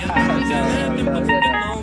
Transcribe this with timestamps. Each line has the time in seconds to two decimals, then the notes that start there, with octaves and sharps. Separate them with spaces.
0.16 D#3 F#3 A#3 C#4 A#5
0.29 C#6
0.42 A#5
1.29 A#5
1.42 A#5
1.54 G#4